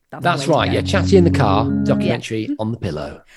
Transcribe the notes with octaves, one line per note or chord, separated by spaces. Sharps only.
C#3
C#3
F#2
F#2
F#2
F#2
C#3
C#3
G#3
G#3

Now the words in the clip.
That's, that's right yeah chatty in the car documentary on the pillow